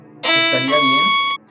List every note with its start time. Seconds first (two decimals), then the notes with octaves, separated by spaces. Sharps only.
0.23 E4
0.69 C#6